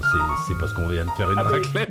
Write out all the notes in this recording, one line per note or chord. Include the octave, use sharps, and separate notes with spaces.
C#3 F6
D#6
D#3 A#5
C#6
D#3
F3
F2
G#2
A#5
D#6
D#3 D#6
A#2
C#3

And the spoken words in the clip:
c'est, c'est parce qu'on vient de faire une Ah, raclette.